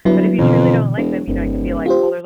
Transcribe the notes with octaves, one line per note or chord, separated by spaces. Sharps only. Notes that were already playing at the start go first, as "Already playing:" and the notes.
G1 F#3 E4 B4
F2 B2 D3 E3
E1
D1 G1
F4 G4 C5